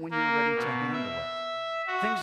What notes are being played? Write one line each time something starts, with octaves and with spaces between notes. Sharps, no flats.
A#3
B2
E5
F#4